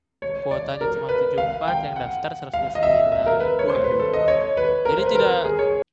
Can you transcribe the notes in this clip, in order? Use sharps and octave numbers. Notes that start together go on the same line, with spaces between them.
C#5
D5
A#4
B4
F5
G5
F#5
F5
D#5
E5
E5
A#4
B4
C#5
C5
B4
A4
D#5
C#5
B4
A#4
C5
B4
A#4
G#4
C#5